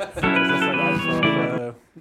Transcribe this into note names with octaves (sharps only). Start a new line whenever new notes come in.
F#3 C#4 E4 A4
B4
B4
A4
E3 G3 B3 B4
C#5
C#3 E3 A3 E4 D5